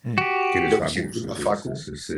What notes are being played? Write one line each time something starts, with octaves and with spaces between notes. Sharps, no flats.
F#4 G4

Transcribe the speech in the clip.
Mm Facu.